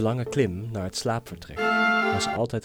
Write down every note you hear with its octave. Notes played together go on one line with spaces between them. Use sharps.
A3 A4 F5
F4 G4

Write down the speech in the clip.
lange klim naar het slaapvertrek was altijd